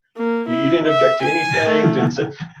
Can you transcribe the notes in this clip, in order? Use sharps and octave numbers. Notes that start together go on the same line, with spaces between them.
A#3
E4
E5
G#5
A3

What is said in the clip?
You, you didn't object to anything. Didn't say,